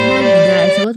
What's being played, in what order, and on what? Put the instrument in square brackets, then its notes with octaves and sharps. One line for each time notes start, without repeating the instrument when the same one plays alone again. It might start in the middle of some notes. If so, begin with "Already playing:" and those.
Already playing: [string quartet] A2 G3 C5
D5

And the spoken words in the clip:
منعی در ارتباط